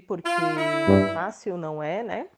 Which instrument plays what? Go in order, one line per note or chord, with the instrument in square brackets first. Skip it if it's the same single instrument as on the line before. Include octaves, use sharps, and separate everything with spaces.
[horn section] F4
E4
[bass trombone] G2